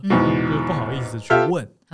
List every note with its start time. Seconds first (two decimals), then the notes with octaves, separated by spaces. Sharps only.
0.10 E2 G#2 B2
1.30 F4 G4 A4 E5 F6